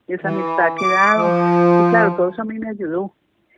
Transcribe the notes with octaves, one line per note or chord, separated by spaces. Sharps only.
E3
D6
F3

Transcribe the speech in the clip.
Esa amistad ha quedado. Y claro, todo eso a mí me ayudó.